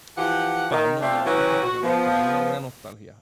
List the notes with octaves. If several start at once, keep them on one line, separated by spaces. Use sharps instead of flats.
E3 F3 G4 F#5
D#3
A3 C4 D4 F4 E5
E3 F#3 C#4 F#4 G4 B4
F#4
F3 B3